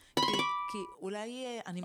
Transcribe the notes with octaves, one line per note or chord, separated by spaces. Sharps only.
B5
C6
C#6
B5
D6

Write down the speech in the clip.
כי, כי אולי אה, אני...